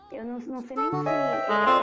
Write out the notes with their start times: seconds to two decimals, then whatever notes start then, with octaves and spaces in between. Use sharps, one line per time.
0.77 A4
0.93 D3 F#4
1.06 C#5 D#5 E5 G#5
1.33 G5
1.49 G#3 A4
1.66 C4 F4 D5 C6